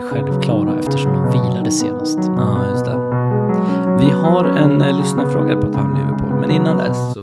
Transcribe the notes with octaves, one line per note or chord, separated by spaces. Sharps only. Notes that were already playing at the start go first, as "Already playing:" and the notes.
Already playing: B3
C#3
F#3
D#3
B3
C#3
F#3
B2
F#3
D#3
B3
D#3
F#3
B2
B3
B2
B3
B2
G#3
F#3
C#4
F#3
B3
F#3
C#4
C#3
F#3
C#3
B3
D#3
G#3
C#3
G#3
C#3
B3
F#3
B3
B2